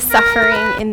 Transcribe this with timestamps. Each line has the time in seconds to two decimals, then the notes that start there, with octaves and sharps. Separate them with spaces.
0.11 A#4
0.32 A#4
0.52 B4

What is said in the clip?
suffering in